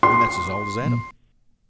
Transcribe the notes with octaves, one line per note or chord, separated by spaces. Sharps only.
C6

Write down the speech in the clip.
and that's as old as Adam.